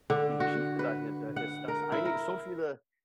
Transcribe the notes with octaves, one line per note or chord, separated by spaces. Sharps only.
D3
F#4
B4
F#5
A#4
E4
A#4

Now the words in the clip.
die Geschichte dahinter ist, dass einige, so viele